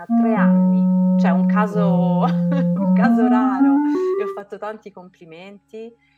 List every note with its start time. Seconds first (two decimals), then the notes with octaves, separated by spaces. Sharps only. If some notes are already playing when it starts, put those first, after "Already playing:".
0.09 A#3
0.37 F#3
1.74 F3
2.78 G3
2.84 F#3
3.04 A#3
3.22 B3
3.41 C4
3.59 C#4
3.76 D4
3.95 F#4
4.14 G4